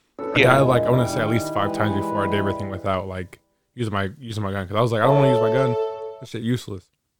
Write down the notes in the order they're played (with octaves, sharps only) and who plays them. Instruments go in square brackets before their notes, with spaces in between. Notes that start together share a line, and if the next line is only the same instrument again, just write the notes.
[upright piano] C#4 A4 B4 [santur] E6
[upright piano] E1 A#2 F4 [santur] G#3 E4
[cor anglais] G3
[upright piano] D#3
[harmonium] E3 G#3 [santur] G3 [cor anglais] B4
[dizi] A4 [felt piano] C#5 E5 A5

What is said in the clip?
I Yeah. died like I want to say at least five times before I did everything without like using my using my gun because I was like I don't want to use my gun. This shit useless.